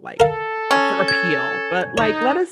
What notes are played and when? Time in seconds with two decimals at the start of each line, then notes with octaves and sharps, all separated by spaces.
0.20 A4 A#4 F5
0.71 C#4
1.08 G#6
1.98 D#4 C#5